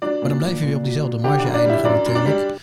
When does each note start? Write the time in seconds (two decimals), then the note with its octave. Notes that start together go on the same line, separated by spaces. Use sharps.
0.02 F#3 D4 D5
0.22 A#2
0.43 A#2
0.63 A#2
0.83 F#3
1.04 F#3
1.24 D3 G4
1.39 D4 D5
1.45 F#2
1.54 D4 D5
1.65 G3 E4 E5
1.85 F#2 D4 D5
2.06 F#2
2.15 D4 D5
2.26 G3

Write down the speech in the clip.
Maar dan blijf je weer op diezelfde marge eindigen natuurlijk.